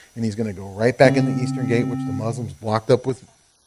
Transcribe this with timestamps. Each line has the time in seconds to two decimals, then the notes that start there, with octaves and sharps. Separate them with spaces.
1.05 C#3 C4